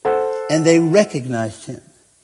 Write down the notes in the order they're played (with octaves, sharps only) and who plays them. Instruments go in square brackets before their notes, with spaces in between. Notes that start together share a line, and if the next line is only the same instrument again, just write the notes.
[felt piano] A4 C5 F#5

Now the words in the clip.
and they recognized him,